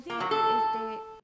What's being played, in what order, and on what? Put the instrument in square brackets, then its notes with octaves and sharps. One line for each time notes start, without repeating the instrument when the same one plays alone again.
[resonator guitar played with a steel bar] A#3
F#3
A4